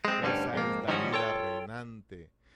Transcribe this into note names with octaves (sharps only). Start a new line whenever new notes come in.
G#3 C4
D2 G2 D3 G3 C#4
F2 G#2 A#3
G#2 D#3 F3 G3 C#4 F#4
F4 A4 C#5 G5